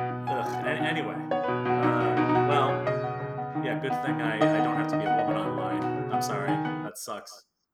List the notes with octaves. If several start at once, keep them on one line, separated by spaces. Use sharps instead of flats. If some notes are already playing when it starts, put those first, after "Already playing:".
Already playing: B2 B3
B2
B3 G#5
B2 G#5
F#5
B2 D#5
D#3 F#5
B3
D#3
B3 C#5
B2 B4
B2 F#4
B2 D#4
B3 F#4
B2 D#4
D#4
B2 F#4
B3 G#4
B2 C#5
C#3 D#5
B3
C#3
B3
D#3
D#3
B3
D#3
D#3
D#3 D#5
B3
D#3
D#3 D#5
B3 F#5
D#5
D#3 C#5
B2 B4
B3 C#5
D#4
B2 F#4
C#3
B3
C#3
D#3 G#5
B3 F#5